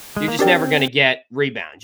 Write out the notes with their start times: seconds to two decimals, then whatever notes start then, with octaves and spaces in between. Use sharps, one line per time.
0.17 G#3
0.28 A#3
0.39 C4 D4 G4 A#4 D5 G5